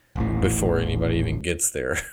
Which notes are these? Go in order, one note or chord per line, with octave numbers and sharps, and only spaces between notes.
D#1 A1 A2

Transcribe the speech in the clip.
before anybody even gets there